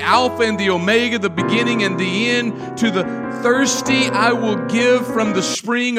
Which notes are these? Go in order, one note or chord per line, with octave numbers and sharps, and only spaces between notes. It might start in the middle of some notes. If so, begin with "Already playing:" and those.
Already playing: F#2 G#3
E4
C3 E3 G3 A#3 F4
F#4
C#4
A#3
C4
B3
C4
B3
B2 G3 A#3 C4
B3
A#3
B3
C#4
D#4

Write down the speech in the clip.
Alpha and the Omega, the beginning and the end. To the thirsty, I will give from the spring